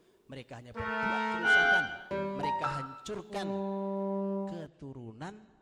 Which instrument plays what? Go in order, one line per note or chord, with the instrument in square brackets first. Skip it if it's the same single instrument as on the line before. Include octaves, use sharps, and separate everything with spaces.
[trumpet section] A3 A#4
[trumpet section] A3 G#4 F5 [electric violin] G5 F#6
[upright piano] G3
A#5
E6
[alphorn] G3